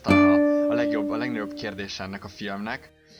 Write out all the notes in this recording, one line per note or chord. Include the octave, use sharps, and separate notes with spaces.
D4 D5